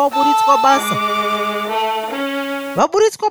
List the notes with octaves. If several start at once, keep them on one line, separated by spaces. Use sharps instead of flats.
A5 E6
G#3 D6
A3
C#4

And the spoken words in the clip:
waburitswa basa. Vaburitswa